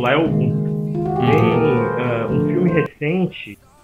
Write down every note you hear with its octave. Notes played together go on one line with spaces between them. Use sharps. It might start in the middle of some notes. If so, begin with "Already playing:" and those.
Already playing: C#3 F#3 A#3
D#3 G#3
F4
F#4
G4
A#2 F#3 A#3 G#4
A4
A#4
B4
C5
D3 F3 A3
C5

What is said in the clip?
lá é o Ubuntu. Uhum. Tem uh, um filme recente,